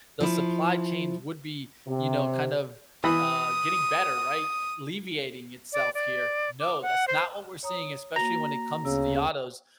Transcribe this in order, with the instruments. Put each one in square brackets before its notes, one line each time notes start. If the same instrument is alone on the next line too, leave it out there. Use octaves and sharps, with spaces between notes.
[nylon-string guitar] F3 E4
[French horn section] C3
[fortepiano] E3 B5 [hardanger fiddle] D#6
[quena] D5
D5
D6
F#5
C5
[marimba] C#5 A#5 D#6
[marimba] A#3 F#4 [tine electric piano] A#5
[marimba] D2 B3 E6 [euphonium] C#3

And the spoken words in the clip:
those supply chains would be, you know, kind of uh, getting better, right? Alleviating itself here. No, that's not what we're seeing, especially when it comes to the autos.